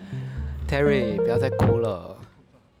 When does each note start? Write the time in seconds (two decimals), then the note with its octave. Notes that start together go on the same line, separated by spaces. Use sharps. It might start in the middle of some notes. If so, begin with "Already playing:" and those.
Already playing: G3
0.12 C3
0.37 D2
0.61 D2
0.86 G#3 D5
1.02 C5
1.10 F3
1.18 A#4
1.35 G#2 A#4
1.52 C5
1.60 G#2
1.68 A#4